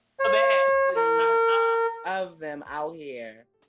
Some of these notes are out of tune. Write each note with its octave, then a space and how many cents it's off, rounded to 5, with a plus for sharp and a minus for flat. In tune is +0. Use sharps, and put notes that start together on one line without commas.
C#5 -35
A#4 -30